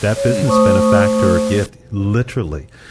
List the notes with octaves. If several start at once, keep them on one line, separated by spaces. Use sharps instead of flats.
C#5
A3 C5 C#6 D#6